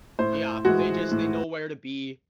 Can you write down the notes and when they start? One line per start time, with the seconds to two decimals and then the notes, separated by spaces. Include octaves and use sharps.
0.19 A2 C5
0.65 E3 G#3 F#4
1.11 A2